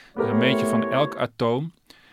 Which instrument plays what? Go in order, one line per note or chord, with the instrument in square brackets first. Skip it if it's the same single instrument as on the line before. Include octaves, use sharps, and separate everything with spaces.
[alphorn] A3 [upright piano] B3 G4 A#4 [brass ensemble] E4 C5 C#5